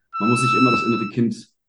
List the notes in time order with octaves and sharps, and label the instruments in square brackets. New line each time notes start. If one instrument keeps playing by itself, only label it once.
[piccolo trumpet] E6